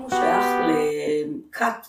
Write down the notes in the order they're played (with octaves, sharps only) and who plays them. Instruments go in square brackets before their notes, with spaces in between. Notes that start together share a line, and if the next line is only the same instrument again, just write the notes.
[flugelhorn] B3 [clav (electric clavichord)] F#4 [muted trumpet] G4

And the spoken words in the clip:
הוא שייך לכת